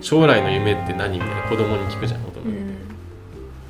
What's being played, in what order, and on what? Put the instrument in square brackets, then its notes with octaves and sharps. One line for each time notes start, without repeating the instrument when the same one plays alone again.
[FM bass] D#3 [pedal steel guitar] F3 C4 F4
[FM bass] C#3
G#2
G2
G2
G2
[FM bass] G#2 [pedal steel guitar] G3 C#4 G#4 C5
[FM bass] G#2
G2
G#2
A#2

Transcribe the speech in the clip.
将来の夢って何みたいな。子供に聞くじゃん大人って、